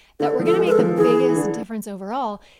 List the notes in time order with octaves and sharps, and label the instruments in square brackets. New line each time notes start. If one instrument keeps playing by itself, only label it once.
[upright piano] D3 [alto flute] A4
[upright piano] F3
[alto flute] A4
[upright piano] G#3
[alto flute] B4
A4
[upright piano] F3
[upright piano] E3 [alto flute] G#4
[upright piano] E3
D3